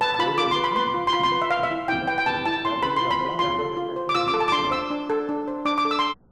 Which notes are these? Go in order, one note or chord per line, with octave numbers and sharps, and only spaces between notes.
B4 A5
A5
F4 B5
F4 D6
C6
B4
B5
B4 C6
F4
C6
F4 B5
C6
B4
E5
B4 F5
E5
E4
E4 G5
B4 G5
G5
B4 A5
E4 A5
E4 C6
B4 B5
F4 C6
B5
C5
F4 C6
A4
F4
C5
D6
F4 E6
D6
A4
A5
D6
D4 C6
C5 E6
D4
A4
D4
C5
D4 D6
D6
A4
E6
C6